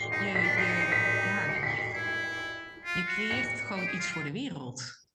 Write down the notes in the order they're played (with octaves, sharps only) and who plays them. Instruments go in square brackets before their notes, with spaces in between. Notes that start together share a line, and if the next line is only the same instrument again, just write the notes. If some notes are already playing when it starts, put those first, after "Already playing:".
Already playing: [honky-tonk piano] C7
[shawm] D#4 [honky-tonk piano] C7
[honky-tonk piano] B6
[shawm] D4
[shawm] D#4 [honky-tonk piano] C7
[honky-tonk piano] C#7
C7
B6
C#7
C7
B6
C7
[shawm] E4
F4
F#4
[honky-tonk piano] C#7
[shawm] G4
G#4
F4
F4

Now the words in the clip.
je, je, ja, je creëert gewoon iets voor de wereld.